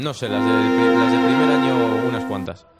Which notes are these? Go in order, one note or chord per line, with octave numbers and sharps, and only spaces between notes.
C4 F4 A#4